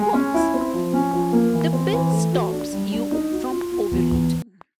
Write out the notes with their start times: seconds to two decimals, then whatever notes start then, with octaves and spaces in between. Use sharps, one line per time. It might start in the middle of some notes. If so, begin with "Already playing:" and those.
Already playing: G#3
0.14 C#4
0.34 E4
0.54 C4
0.74 F3
0.93 C#4
1.13 F3
1.33 A#3
1.53 E3
1.73 C4
1.93 E3
2.13 A3
2.33 F#4
2.52 D4
2.73 G3
2.92 D4
3.12 D#4
3.32 F#4
3.51 F4
3.72 F4
3.91 E2
4.11 E2